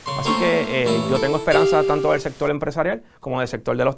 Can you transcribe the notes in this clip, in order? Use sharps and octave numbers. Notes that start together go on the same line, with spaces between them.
C#3 C6
A3 A#3 C4 F4 C5 C#5
A1 G2 C#4 E4
E4 A4
G4 G#4 F5